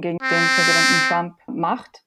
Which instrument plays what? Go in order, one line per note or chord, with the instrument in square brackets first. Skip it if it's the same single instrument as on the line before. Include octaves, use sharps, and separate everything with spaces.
[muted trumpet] C4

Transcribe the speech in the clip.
gegen den Präsidenten Trump macht.